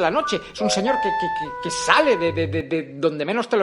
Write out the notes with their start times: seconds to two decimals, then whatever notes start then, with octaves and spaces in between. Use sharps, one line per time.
0.22 D6 F#6
0.58 C5 D#5 F#5
0.87 A5
1.46 B4
2.26 G2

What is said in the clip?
la noche, es un señor que, que, que, que sale de, donde menos te lo